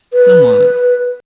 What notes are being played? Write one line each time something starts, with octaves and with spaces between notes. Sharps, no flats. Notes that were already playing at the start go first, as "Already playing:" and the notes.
B4